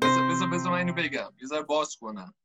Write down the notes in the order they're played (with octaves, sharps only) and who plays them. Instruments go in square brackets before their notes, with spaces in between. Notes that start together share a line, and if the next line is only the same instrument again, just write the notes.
[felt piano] C3 A#6 [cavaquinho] C5